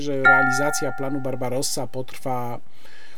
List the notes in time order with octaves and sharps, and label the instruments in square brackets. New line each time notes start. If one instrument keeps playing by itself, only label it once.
[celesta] F#5 G5 F6 A6 A#6 C#7